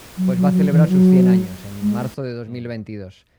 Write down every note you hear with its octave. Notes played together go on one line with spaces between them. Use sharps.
F#3
F#3
F#3
E3
F#3
G#3